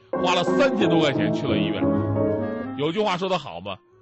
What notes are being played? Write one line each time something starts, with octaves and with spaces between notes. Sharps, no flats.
F#3 C4 F#4 C5
F#3 C4 F#4 C5
A2 E3 A3 D#4
A2 E3 A3 D#4
G#2 E3 G#3 C#4
G#2 E3 G#3 C#4
G#3 D#4 A4 C#5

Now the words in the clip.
花了三千多块钱去了医院。有句话说得好嘛，